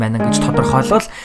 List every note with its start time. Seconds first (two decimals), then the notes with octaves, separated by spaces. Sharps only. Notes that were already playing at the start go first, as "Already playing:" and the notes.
0.20 D3 G#3 G#4
0.54 A#3 A#4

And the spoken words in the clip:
байна гэж тодорхойлол.